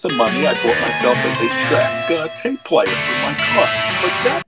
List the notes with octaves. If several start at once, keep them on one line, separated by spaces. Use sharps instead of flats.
G#4
F#3
A#5
B4
D#2
G#5
A3
C3
C5
C4
A#2
E5
D3 A3
A3 E4
F#3 G3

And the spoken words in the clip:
the money, I bought myself an eight-track uh, tape player for my car. But that